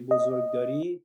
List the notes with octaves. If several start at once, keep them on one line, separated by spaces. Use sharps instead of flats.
D#5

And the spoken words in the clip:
بزرگ داری